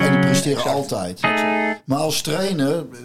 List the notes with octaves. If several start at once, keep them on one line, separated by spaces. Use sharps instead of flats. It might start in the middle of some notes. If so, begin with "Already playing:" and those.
Already playing: C#3 F#3 C#4
A3 D#4 G#4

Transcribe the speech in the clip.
en die presteren Exact. altijd. Exact. Maar als trainer,